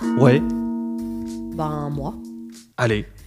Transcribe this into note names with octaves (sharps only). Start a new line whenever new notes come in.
A#3 E4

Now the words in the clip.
Ouais. Ben moi. Allez,